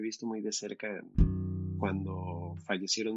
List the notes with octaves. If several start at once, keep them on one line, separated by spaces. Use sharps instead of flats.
F#2 D#3